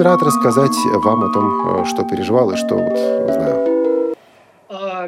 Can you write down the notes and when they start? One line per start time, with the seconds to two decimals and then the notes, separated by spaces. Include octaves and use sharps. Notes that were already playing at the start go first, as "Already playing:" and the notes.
Already playing: B3
0.09 C#6
0.28 A#3 D#6
0.52 C#6
0.65 D#4
0.77 B5
1.03 A#3 C#6
1.21 D#6
1.34 B5
1.40 G4 C#6
1.59 G#5
1.78 A#3 G5
2.15 C#4
2.52 A#3 D#5
2.78 D#5
2.90 G4 B4
3.03 C#5
3.28 C#4 E5
3.47 B4
3.66 E4 B4
3.85 A#4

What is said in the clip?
рад рассказать вам о том, э, что переживал и что вот знаю.